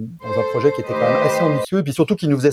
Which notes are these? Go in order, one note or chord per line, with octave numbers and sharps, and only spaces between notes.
A4 C5
D#3 A3 G4 B4 C5 D#5